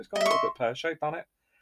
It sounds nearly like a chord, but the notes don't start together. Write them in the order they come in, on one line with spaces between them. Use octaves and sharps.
D#5 E5 C#6 C6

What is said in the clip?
It's gone a little bit pear shaped, hasn't it?